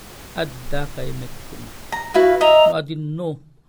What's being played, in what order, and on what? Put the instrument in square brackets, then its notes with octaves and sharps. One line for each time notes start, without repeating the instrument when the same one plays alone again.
[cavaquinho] A#5
[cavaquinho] E4 B4 F5 [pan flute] F#4
[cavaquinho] D#5 E5 [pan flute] A#5